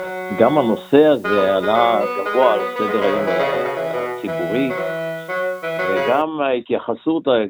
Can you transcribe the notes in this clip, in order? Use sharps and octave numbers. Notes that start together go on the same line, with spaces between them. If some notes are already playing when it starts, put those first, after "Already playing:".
Already playing: F#3
G#3
B3
G#3
F#3
B3
G#3
F#3
B3
B3
G#3
C#3
E3
E3
C#3
B2
C#3
E3
B2
E3
F#3
E3
F#3
E3
F#3
C#3